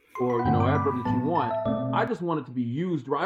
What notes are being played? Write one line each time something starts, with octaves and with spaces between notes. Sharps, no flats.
C6
B5
F#5
G2 D3 A3 C4 G5
D6
B5
A2 F#3 B3 A5
A5
E5
B2 A3 C4 D5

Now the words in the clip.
or you know adverb that you want. I just want it to be used right.